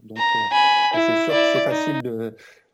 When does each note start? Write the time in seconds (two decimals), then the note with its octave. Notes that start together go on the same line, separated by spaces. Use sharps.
0.17 A#5
0.51 G#5 B5
0.93 E4
1.31 E4 D5
1.70 D#4